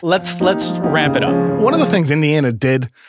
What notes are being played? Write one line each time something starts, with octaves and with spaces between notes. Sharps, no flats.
F3
A#3 D#4 G4
F3
A#3 D#4 G4
C#3
F3 G#3 C#4
C#3
F3 G#3 C#4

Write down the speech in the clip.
Let's let's ramp it up. One of the things Indiana did